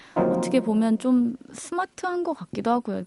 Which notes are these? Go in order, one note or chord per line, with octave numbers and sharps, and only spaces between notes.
F3 F#3 A#3 C4 D#4 F4